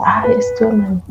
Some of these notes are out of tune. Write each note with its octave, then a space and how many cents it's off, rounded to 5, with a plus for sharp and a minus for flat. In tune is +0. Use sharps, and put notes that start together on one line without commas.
B4 +0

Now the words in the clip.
Ay, man.